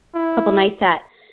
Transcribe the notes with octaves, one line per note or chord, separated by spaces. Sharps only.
E4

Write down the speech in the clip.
a couple nights at